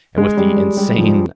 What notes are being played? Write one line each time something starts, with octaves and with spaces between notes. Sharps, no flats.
G#3
G3
G3
G3
F3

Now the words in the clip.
And with the insane